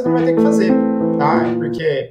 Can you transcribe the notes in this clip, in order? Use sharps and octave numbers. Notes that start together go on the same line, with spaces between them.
E3
A3
C4
E3
A#2